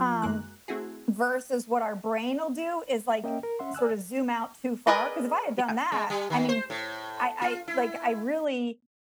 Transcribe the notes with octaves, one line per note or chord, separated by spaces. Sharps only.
F#2 G#3 A#3 F#6
A3 C4 E4 F#4 G#4
A#3 C#4 D#5 E5 G5
A#4
C#4 E5 F#5 C6
D5 G#5 E6 F#6
G#4 A#4 B4 D5 D#5
G#3
G3
D#3
C5
A2
F4
E4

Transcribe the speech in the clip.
um, versus what our brain will do is like sort of zoom out too far. Because if I had done Yeah. that, I mean, I, I like, I really,